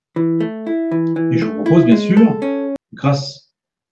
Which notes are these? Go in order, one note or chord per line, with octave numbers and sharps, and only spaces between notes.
E3
A3
E4
E3
E3
A3
E4
G#3
A4
C#4